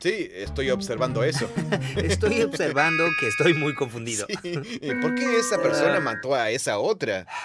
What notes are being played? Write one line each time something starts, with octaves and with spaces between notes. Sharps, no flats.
D2
G3
D#3
C3
A#3
D#3
C3
F2
C#4
D#6 G#6 B6 C#7 D#7
B3 B4 G6 A#6 C#7
C6 D6 A#6
D4 E4 G#4 C5 C#5
F6 G6
G#6 A#6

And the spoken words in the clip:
Sí, estoy observando eso. Estoy observando que estoy muy confundido. Sí, ¿y ¿Por qué esa persona Ah. mató a esa otra?